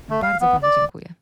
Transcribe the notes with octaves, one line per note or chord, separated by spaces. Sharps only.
A3
F5
B3
D5